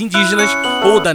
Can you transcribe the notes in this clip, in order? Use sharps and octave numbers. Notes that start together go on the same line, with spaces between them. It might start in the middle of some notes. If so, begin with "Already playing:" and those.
E4 F#6
C#4 C#7
B3 F#7
A3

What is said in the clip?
indígenas ou da